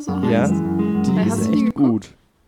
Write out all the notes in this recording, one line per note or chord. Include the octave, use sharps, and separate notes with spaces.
F#2
G#3
F#2
E3
F#2
G#3
F#2
F#3
G#2
A3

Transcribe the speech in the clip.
so heißt. Ja, die äh, ist echt die gut.